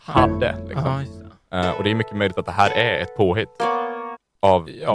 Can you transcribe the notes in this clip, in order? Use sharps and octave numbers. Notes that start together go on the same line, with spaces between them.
G1 F2 A3 E4 C#5
A4 B4 E5
A4 B4 F#5
A#3 B3 C#5 D5 C6